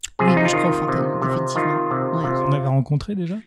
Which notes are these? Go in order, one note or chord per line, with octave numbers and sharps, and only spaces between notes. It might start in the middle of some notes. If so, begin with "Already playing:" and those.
C3 G#4
F4
D#4
F4
D#3
C3
C3
D#3 F4
C3
C3 F4